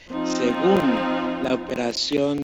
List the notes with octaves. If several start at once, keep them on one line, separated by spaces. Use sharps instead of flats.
F3 C4 D#4 F4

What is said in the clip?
según la operación